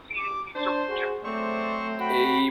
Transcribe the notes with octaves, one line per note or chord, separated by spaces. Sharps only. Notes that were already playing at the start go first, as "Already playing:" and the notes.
D6
D4 C5 A5
F#4 G#4
F#3 A3 C4 C5 D5 C#6
F#4 G5 B5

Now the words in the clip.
sí hizo muchas. Eh, y